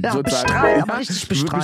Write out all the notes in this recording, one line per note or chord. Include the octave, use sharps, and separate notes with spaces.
E5
F#1 B5 G6 D#7
E4 G#4 A#4 C5 D#5